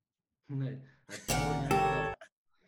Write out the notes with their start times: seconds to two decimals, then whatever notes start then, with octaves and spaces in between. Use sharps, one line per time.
1.28 G#1 A#2 A#3 F#5
1.71 G4 A4 A#4 C#5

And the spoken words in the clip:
Nee, had jou er niet aan gedacht.